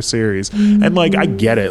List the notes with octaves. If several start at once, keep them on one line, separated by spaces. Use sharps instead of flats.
G#3
G3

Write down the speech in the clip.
series and like i get it